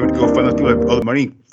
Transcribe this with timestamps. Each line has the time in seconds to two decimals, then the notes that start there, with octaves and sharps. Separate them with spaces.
0.01 D#2 C4 D#4
0.17 G3
0.22 A#3 D4
0.33 D#3
0.43 A#3
0.48 D#2
0.63 D#2 A#3
0.79 G3 A#3